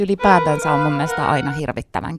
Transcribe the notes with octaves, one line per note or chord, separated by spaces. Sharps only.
A#4 B4
B4 F5
A#4 F#5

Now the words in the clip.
ylipäätänsä on mun mielestä aina hirvittävän